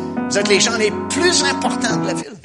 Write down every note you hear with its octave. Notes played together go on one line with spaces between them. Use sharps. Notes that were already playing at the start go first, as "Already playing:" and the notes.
Already playing: F#2 E3 G#3 B3
B3
G#3
F#2
F#2
F#2
F#2
B3
E3